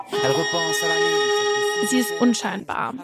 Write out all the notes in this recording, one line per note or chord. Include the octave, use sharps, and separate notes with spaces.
G#4 A#6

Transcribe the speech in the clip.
Elle repense à la mairie, cette décision. Sie ist unscheinbar.